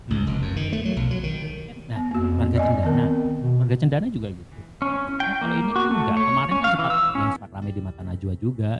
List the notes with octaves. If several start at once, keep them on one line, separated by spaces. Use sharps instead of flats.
C#2
F1
F#2
D#3
A3
F#3
B1
F#3
D#3
B3
F2 A#3 F#4
D5 D#5 G#5
D#3 B3 C4 A#4
B2
C#4
G5
A#3
F#4
A3
C#5
C#4
F5
E3
E6
C#4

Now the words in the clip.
Hmm. tapi kan nah keluarga cendana. Keluarga cendana juga gitu. Nah kalau ini kan enggak kemarin kan sempat yang sempat ramai di mata Najwa juga